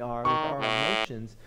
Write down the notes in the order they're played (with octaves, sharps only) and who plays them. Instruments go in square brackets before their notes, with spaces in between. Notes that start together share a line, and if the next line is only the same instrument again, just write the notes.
[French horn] D#3 [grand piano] C#6
[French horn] A2